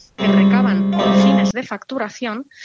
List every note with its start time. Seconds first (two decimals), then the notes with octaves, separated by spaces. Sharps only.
0.19 C#2 C3 G3 C4
0.93 F4
0.99 C#2 C3 G3 C4 D#4 G4
1.19 F4 G#4